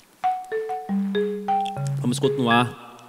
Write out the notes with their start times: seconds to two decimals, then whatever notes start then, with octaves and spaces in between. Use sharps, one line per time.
0.24 F#5
0.52 A4
0.69 F#5
0.89 G3
1.15 G#4
1.48 G5
1.77 C#3
2.24 G#4
2.51 G#6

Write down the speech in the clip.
Vamos continuar.